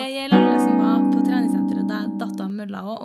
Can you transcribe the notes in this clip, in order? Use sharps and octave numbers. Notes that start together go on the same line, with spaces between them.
G3 B3 C#4 D#4 F#4